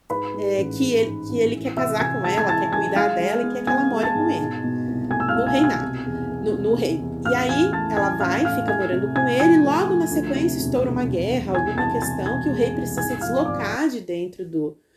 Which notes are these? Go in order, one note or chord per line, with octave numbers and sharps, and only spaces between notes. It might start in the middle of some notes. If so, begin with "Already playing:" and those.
G#2 B4 B5
G#3
A1
G#2
G#2
A1
E3
C3 E5 E6
C3 G#5 G#6
G#3 A5 A6
G#6
E3 A5 A6
G#3 G#5 G#6
G#3 F5 F6
G#3
B3
B3 G#5 G#6
G#3
A5 A6
G#2
B2
B2
C2
A3 G#5 G#6
E6
F5 F6
C2
G#5 G#6
B2
G#5 G#6
C3
E2
E2
C3
C3
E2
A1 F5 F6
A1 G#5 G#6
A2 A5 A6
A1 G#5 G#6
A1 F5 F6
A2 F5 F6
A3 G#5 G#6
C3
C3 G#5 G#6
F3 G#5 G#6
A3
F3
D2
C3
E1
E1
E1
E1
C2 G#5 G#6
C2 A5 A6
C2 A5 A6
B2 G#5 G#6
G#3
C2
G#2 G#5 G#6
F3 F5 F6
G#1 D5 D6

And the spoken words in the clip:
é, que, ele, que ele quer casar com ela, quer cuidar dela e quer que ela more com ele no reinado no, no reino. E aí ela vai, fica morando com ele, logo na sequência estoura uma guerra, alguma questão que o rei precisa se deslocar de dentro do